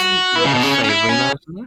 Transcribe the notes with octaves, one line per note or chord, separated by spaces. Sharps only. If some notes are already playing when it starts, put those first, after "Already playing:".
Already playing: F#4
E4
C#3
B2
C#3
C#4
C#4
E4
C#4